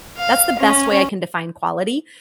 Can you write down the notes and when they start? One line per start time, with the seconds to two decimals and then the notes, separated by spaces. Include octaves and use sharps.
0.18 F5
0.59 C#4